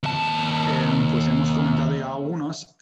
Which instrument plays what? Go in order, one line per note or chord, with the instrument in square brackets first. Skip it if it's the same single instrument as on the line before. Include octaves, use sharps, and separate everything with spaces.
[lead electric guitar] D#2 A5